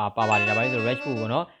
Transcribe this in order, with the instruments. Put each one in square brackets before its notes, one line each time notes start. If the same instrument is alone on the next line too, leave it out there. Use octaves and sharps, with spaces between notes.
[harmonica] F#4
[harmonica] F4 [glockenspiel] E7
[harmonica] F#4
D4
C#4
D4
D4